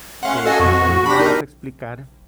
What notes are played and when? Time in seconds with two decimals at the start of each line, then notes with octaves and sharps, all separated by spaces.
0.23 A3 C#4 F5 F#5 C6
0.46 F#4 A4 D#5 G#5
0.60 F2 C#6
1.06 E2 D4 G4 B5 A#6
1.20 D#4 A#4